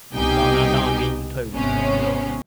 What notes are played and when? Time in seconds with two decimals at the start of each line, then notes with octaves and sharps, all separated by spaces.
0.15 C2 B2 D#4 G4 G5 G#5
1.53 G#1 C3 B3 C#4